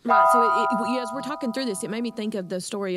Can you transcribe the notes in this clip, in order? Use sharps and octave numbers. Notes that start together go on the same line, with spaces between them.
E5 F#5 G5 B5 D#6 F6